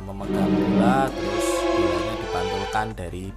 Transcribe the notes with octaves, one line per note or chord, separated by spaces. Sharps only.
B2 D3 F#3 G3 D#4
E4 F4 C5 C#5 G#5 C#6
A4 B4 G5 F#6